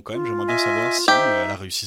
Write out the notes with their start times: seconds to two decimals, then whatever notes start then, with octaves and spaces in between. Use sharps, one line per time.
0.13 F4
0.48 D#5 E5 G#5
1.08 D#4 G4 C5 E5